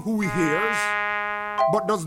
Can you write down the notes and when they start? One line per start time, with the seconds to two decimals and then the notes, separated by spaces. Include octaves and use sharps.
0.23 G#3 C7
1.58 E5 G5 C6